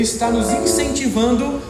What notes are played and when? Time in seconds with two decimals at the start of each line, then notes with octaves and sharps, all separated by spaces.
0.23 A2 G5
0.49 F5